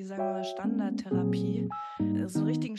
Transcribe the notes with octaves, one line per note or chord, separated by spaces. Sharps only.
F#4 C#5 E5 G5
G#3 A#3 B3 C#4
A#2 F#3 A#3 C4 G#4
G#5 E6
G#2 G3 A#3 D#4
D#3 B3 D#4